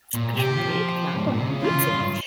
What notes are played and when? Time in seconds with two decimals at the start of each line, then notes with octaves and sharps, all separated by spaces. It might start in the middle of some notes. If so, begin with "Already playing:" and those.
0.14 A#2
0.36 C3 G4
0.57 F3
1.15 G#2
1.26 A#2
1.39 C3
1.50 C#3
1.62 E3 F4
1.76 C#3
1.90 G2